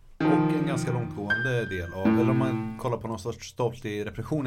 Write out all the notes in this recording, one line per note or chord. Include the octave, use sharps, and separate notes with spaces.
D#3 F3
G6
A2